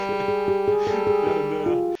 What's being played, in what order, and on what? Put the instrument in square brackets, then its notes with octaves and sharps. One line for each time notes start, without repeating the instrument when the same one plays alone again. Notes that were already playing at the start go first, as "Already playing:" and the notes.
Already playing: [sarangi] G3
[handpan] G#4
G#4
G4
G#4
[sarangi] G3 [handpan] A4
[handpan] G#4
G4
F4